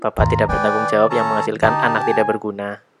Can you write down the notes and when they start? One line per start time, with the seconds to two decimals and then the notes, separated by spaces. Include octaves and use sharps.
0.19 D#2 G#2 F4 A#5
0.49 D#3 G#3 B4 D5 G5 G#5
1.10 C#4 A4 A5 A#5
1.63 D3 D#4 G4 A5
2.01 G#5